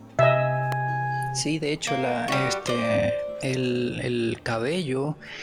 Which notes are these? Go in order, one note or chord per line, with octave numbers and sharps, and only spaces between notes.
C3 D#5 E5 G#5
A#3
G3 F#4
C5 D5